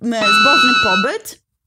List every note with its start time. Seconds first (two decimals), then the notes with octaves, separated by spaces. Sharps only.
0.23 E6 F#6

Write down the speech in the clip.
zbożny pobyt,